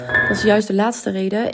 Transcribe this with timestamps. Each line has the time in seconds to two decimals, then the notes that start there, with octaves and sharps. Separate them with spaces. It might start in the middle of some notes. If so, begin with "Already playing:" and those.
Already playing: B2
0.09 G#6
0.14 A6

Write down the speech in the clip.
Dat is juist de laatste reden.